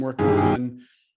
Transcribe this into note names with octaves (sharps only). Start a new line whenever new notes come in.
G1 G2 D#3 G#4
G4
G#4